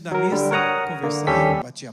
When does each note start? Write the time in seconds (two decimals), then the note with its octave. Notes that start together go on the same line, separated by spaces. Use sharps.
0.11 F#3 A#4
0.32 D3 G3
0.51 A#4 C#5 F#5 A#5 D#6
1.03 D3 A#3
1.27 D#2 G3 C#4 G4 A4 B6